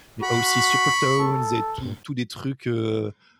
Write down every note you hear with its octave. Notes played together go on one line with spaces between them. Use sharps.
F#4 B5 C#6
A4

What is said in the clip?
des OC Supertones et tout tout des trucs euh,